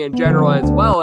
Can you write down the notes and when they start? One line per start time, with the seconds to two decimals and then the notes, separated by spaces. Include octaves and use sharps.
0.13 B3
0.25 D3 F3
0.38 C4
0.63 D2 D4